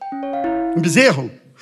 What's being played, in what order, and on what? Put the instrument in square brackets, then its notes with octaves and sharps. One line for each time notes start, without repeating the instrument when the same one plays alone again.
[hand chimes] G5
C#4
C#5
F5
E4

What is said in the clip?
Um bezerro?